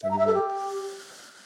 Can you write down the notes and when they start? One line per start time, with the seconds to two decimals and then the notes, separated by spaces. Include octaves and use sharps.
0.03 E5
0.11 A#5
0.19 E5
0.27 A4
0.34 G4